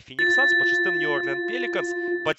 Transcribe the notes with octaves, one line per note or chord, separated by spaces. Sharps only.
F4 A6